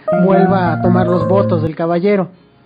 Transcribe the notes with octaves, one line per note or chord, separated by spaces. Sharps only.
D#5
F3 F5
F3 F5
F#5
A#2
A#2 F5
F5
A#2
D#5
A#2
C5
C#5
A2 C5
A2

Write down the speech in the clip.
vuelva a tomar los votos del caballero.